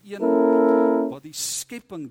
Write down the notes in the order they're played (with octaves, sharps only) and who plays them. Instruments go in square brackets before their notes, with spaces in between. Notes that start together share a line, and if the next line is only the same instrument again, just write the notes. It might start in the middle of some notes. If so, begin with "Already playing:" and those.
[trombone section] A#3 C#4 E4 A4 A#4